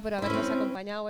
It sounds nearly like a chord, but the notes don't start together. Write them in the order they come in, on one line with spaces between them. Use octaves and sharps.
C5 E4 C#4 B4 C4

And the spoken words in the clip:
por habernos acompañado